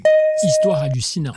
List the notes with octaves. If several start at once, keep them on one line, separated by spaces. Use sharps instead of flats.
D#5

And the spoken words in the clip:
Histoire hallucinante.